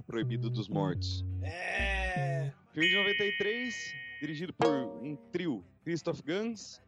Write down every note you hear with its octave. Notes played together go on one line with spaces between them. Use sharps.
B2
D#3
F#2
A#1
C#3
A#6 C7 C#7 D#7 F#7 G7
A#3 C#5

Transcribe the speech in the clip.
proibido dos mortos. É... Filme de 93, dirigido por um trio: Christoph Gans,